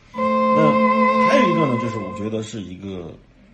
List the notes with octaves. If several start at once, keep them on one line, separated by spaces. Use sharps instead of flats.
A3 C5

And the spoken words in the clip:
那还有一个呢，就是我觉得是一个，